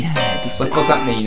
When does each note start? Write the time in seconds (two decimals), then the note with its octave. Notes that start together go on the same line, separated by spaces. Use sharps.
0.16 F#3 C5 D5 D#5 G5
0.72 G4 A5 B5 C6 E6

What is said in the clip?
Yeah, it just like, what's that mean?